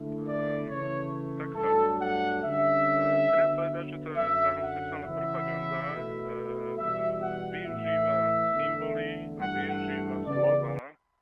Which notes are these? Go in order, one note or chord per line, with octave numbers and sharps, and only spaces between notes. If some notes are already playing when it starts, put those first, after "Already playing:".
Already playing: D3 A3 E4
D5
C#3 E3 A3 C#5
G2 F#3 A3 D4 A4
F#5
D3 G3 C#4 E5
D3 F#3 B3
F#2 D3 F#3 E5
F#5
E2 C#3 E3 B3 E4 E5
B2 A3 E4
E2 B2 G3 E5
F#5
A2 E3 B3 E4 E5
E2 D3 A3
G2 E3 A3 F#5
F#5
C#3 E3 B3 D5